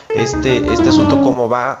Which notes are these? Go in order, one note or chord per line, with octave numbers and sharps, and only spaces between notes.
A4
C3 G#4
D2 D#4
C3 D4
D2 F4
G2 E4
G2 D#4
D4
D3 C#4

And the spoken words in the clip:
Este, este asunto, ¿cómo va?